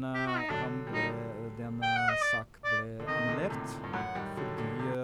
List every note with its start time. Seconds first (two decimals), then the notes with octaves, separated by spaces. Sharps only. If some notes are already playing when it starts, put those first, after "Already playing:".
0.14 G4
0.27 F#4
0.38 D#4
0.50 D3 F#3 D4
0.87 G3
0.93 D3 F#3 D#4
1.82 G5
1.96 F#5
2.09 D#5
2.22 D5
2.64 D5
3.00 D3
3.07 C3 D#3 D#5
3.23 C3
3.29 A#2 D3
3.50 A2 C3
3.83 G2
3.93 F#2 A2 F#5
4.15 D#3 G3
4.37 D3 F#3
4.58 A#2 D3
4.79 C3